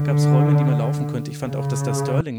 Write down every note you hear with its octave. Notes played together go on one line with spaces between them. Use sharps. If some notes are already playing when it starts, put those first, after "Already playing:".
Already playing: D3
C#3